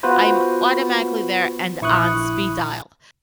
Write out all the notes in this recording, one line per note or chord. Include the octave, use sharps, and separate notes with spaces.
B3 F4 F#4 B4 C5
A#1 E4 C#6 D#6 F#6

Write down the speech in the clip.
I'm automatically there and on speed dial.